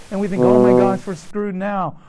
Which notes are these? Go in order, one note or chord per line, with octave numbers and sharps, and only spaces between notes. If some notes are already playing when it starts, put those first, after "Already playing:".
B2